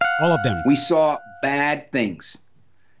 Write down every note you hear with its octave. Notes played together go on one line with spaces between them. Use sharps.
F5 F#5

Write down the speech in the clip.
All of them. We saw bad things.